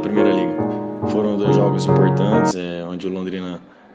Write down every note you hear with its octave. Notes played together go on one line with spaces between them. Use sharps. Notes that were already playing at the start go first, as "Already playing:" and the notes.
Already playing: D#3 A#3 F4 C#5
D#3 A#3 F4 G#4 C#5
A#2 G#3 D#4 F#4
A#2 G#3 D#4 F#4
C#3 F#3 A#3 F4 G#4
C#3 F#3 A#3 F4 G#4
F#3 A#3 D#4 A#4 D#5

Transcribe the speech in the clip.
Primeira Liga. Foram dois jogos importantes, é, onde o Londrina